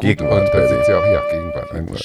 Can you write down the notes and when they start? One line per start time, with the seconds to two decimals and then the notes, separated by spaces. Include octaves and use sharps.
0.21 D5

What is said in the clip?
Gegenwart, und da Baby. sieht sie auch, ja, Gegenwart, eigentlich Gegenwart.